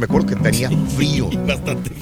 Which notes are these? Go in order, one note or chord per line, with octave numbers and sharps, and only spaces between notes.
D#3 G3 C4
G2
D#3 G3 C4
G2
D#3 G3 C4
C#2
B2 F#3
C#2
B2 F#3
C#2
B2 F#3